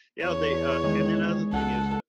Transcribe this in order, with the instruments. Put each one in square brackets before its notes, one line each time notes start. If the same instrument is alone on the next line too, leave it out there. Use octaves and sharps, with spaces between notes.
[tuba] E2 [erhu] C#5
[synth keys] D#3 [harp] G#3 G#4
[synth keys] C#2 F#5 [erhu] A4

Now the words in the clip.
Yeah, they uh, and then other thing is